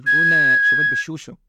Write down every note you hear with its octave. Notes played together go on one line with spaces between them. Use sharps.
G#6